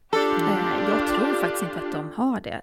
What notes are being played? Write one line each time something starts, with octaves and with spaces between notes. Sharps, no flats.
D4 F4 G4 A4